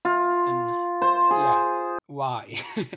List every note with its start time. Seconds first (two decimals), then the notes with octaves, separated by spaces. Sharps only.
0.05 F4
1.02 C5
1.31 G#4